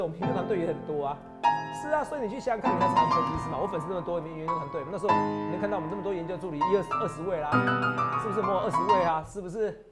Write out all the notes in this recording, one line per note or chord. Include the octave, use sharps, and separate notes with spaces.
C3 F3 A3 C4 G5 A5
G#5 A#5
A#2 F#3 B3 A5 B5
A5 B5
A#5 C6
C6 D6
B5 C#6
G#2 D#3 G#3 A5 B5
A#5 C6
D6 E6
B2 G3 B3 D#6 F6
E6 F#6
D#6 F6
D6 E6
C#6 D#6
C6 D6
B5 C#6
A#5 C6